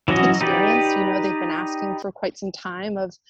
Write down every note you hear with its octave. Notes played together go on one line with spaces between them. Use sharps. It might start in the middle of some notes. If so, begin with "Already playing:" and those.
E3 F#3 C#4 F#4 D#5
D#4 G4 B4 D5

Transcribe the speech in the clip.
experience you know they've been asking for quite some time of